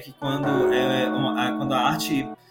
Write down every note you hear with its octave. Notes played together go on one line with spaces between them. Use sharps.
D4 A4
A2 D#4 F#4 F5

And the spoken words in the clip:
Que quando é uma, quando a arte